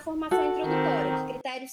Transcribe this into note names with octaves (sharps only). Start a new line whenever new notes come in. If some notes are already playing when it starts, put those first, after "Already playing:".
F#4 A4
D#3 C4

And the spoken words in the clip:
formação introdutória. Que critérios